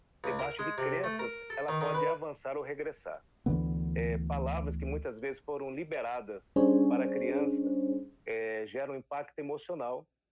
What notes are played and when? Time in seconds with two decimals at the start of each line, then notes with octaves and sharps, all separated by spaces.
0.24 C#2
0.39 A#4
0.59 G#3
0.78 C3
1.04 A3
1.19 A#4
1.50 A4
1.68 D#3
1.81 D#3
1.94 B4
3.46 D2 D3 E3 B3
6.56 G3 C#4 D4 G#4 C5 C#5